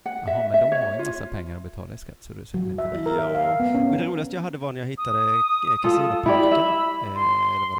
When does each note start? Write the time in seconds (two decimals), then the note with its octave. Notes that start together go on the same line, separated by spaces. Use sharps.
0.06 F#5
0.27 E5
0.54 E5
0.72 C#5
0.99 F4
2.54 F#3
2.78 E5
3.06 A#4
3.19 E5
3.35 F5
3.60 B3
3.75 C#4
4.98 D#6
5.84 F4 A4
6.26 E4 G4 D5 B5
6.51 E5
7.15 C6